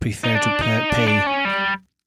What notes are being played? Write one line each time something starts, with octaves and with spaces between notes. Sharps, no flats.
D#4
D4
D#4
D4
D4
C#4
G3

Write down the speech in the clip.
prefer to pay